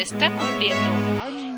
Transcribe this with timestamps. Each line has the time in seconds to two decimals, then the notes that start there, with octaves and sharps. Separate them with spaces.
0.09 A2 G#3 B3
0.40 C#5 E5
0.69 G#2 G#3 B3 C#5 E5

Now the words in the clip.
está cumpliendo.